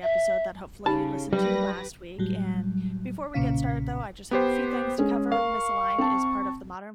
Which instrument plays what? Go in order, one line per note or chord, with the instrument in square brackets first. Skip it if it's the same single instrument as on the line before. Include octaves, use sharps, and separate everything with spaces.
[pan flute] E5
[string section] C#3 [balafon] D#4 G4 B5 [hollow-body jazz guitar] A5
[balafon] F#3 [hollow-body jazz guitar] G3 [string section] G4 B4 A#6
[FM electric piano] A2 F#3 G3
B1 A#2 C#3 C#4 F5 B6
[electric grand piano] B3 G4 C5
[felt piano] G#3 C#4 G#4
[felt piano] A#4 [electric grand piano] F5 [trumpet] C#6
[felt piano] C4 A5